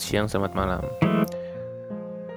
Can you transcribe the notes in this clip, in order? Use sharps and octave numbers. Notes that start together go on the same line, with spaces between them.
D#1
C#2
E3 F#3 G#3 A3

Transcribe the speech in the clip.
siang, selamat malam.